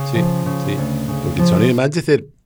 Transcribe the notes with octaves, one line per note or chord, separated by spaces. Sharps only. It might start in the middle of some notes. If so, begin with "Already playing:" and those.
Already playing: C#3
F3
C#3
D2
C#3
F3